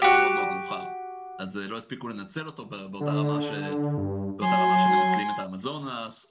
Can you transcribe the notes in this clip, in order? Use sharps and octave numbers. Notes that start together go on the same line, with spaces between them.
F#4 G4
D3
G2
F#3 G#5 C6